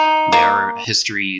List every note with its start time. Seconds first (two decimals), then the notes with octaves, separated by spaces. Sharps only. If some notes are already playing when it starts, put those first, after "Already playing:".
Already playing: D#4
0.32 A#3